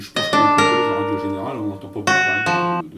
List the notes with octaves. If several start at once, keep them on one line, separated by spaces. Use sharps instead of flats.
D#5
D4
A#4
F#4
F3